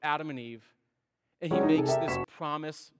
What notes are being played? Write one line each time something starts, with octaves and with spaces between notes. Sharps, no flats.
E3 F#3 G#3 C#4 D4 G4
D#4
C3 G#4 A4
G4 A4 A#4 E5
F#1 F#4 C#6 B6 E7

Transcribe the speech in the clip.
Adam and Eve, and he makes this promise